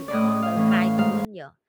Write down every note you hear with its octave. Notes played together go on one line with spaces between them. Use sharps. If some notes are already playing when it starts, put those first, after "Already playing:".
Already playing: C#4
D5
A2 D#5
F5
E3 A3 C#4
F5
G#2 F5